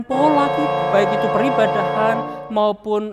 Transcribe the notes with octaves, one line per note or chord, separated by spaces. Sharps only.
D3 F3 A#3 C#5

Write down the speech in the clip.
pola kita, baik itu peribadahan maupun